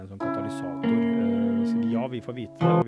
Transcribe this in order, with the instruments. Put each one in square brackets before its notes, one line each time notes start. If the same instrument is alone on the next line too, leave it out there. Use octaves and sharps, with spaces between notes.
[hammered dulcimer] C#3 E4
[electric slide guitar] A#3
[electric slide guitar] E3 [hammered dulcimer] F3 G#3 B4